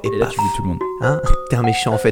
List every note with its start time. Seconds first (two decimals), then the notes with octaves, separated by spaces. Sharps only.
0.06 G4
0.39 A#5
0.81 F#4
1.04 C5
1.26 D#6
1.64 F#5
1.91 C5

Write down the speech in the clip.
Et, et là, tu butes tout le monde. Hein T'es un méchant en fait.